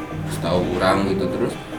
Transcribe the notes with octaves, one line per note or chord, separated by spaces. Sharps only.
G#1 G2 D#3
A#1 A#2 G#3
F4
A#1 A#2 G3 G#3 G4
G3 G4
C4 C5
A#2 G#3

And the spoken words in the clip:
setahu orang gitu terus